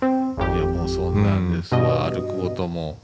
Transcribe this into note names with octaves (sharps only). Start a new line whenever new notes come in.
C4
G#1 F2 G4
G2 B2 D#5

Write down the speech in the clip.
いやもうそんなんですわ、歩くことも。